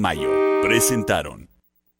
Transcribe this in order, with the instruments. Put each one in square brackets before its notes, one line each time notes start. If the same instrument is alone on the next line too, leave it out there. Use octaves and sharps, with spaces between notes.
[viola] D#4 G4